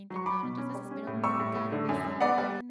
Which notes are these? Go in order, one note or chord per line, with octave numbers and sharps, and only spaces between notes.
F#3
C#6
F#3 B5 D6
B2
C#4
G3
C#4
A2
G3 C#6 E6
A2
A2
D3
F#2
F#2
B3 D5 F#5
G3